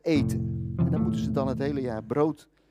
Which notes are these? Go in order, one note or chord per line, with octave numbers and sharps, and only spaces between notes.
F1 A2
F2 C3 E3 F3
E1 D#2 A2 A3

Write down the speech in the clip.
eten. En dan moeten ze dan het hele jaar brood